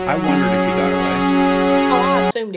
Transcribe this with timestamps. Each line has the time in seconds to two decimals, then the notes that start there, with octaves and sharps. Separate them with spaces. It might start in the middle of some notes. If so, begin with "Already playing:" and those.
Already playing: F#3
0.24 C#4 G#4
0.62 F#3
1.00 C#4 G#4
1.39 F#3
1.77 C#4 G#4